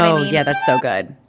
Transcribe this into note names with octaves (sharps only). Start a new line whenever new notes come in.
G6
G5
A5